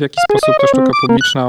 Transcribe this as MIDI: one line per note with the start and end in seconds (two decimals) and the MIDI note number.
0.17 0.25 77
0.30 0.39 68
0.43 0.57 75
0.59 0.72 73
0.74 0.90 60
0.93 1.06 86
1.09 1.17 58
1.21 1.33 90